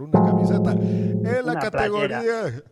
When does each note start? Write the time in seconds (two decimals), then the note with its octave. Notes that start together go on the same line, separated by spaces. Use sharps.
0.14 A2 F3 F#3 G#3